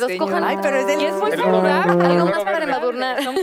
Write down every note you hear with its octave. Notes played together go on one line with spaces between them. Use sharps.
G3
F#3
F3